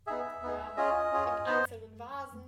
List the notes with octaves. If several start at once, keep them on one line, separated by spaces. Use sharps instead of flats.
B3 D#4 G#4 E5
B3 D#4 G#4
C#4 F4 G#4 D#5
C#4 F4 G#4
B3 D#4 C5